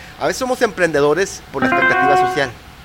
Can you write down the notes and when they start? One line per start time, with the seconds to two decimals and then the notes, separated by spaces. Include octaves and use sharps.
1.62 C4
1.72 F4
1.82 C5
1.92 F#4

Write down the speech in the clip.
a veces somos emprendedores por la expectativa social.